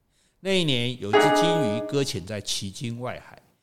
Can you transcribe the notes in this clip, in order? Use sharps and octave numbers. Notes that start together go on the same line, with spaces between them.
D4 D#4 G#4